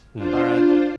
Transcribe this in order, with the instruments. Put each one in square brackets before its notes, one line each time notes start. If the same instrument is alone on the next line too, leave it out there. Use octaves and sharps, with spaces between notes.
[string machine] D4 F4 C5